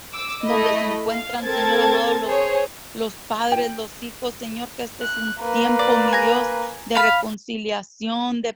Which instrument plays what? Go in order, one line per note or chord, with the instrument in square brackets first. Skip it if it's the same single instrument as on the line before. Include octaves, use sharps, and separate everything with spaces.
[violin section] D6 E6
A3 E4 D#5 B5
F5
C4 A4 A#4 A5 G#6 A6
G#4 C5 C#5
[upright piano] G5
[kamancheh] F#6
A#3 B4
[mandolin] D5
G#5 A#5
F5 B5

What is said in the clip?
donde se encuentran, Señor amado, los, los padres, los hijos, Señor, que este es un tiempo, mi Dios, de reconciliación, de